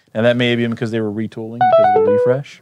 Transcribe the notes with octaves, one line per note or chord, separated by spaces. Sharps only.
F#5
E5
F#5
A4
B4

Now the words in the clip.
Now, that may have been because they were retooling because of the refresh.